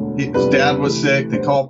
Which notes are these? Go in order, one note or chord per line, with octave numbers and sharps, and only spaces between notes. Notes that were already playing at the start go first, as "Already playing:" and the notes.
Already playing: E1 D2 D3
F2 C3 G3 B3 D4 B4
D2 C3 E3 A3
E1 D3 G3 B3 C5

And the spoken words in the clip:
his dad was sick. They called